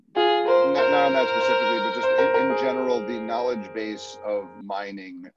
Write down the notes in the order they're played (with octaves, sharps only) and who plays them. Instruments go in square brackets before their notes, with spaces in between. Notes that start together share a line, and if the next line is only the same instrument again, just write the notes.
[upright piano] F4 [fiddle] G#4
[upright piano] A#4 [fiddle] C5
[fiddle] A#4 [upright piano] C5
[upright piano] C5
C5
C5
A#4
A#4
G#4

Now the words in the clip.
not, not on that specifically, but just in, in general, the knowledge base of mining